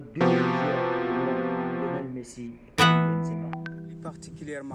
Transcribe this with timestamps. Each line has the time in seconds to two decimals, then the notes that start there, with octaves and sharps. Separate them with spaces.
0.20 C3 F3 B3 F#4 G4
2.78 E3 B3 E5 F#5